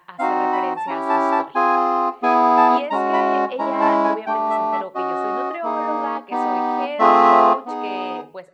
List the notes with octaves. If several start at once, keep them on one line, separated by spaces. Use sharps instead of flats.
C4 D#4 F#4 F5
B5
A5
C#4 E4 G4 A#5
A5
A5
C4 F4 G#4 G#5
B3 E4 G#4 G#5
A5
G#3 C#4 F#4 A#5
B5
G#3 C#4 E4 A#5
A5
G#5
A3 D4 G4 G5
E5
E5
C#4 F#4 D#5
A#3 D#4 G#4
B3 D#4 G4
A3 C4 F4 G#4 E5
B3 D#4 G#4